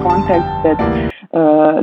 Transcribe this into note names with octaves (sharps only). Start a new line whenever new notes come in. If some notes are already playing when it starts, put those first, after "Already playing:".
Already playing: G1 F2 D3 G3
A5
A5
G5
D2 C3 E3 A#3 D5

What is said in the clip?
contexts that uh,